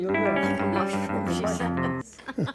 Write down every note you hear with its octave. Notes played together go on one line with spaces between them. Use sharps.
G2
E4
G3
C#4
G2
G2
G3
G2
G2
F2
F2
F2
C3